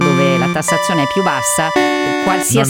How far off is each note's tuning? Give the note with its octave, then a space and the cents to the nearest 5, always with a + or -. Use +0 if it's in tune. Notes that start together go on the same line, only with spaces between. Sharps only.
F3 +0 D6 +0
D5 +0 B5 +0
D4 +0 F#4 -15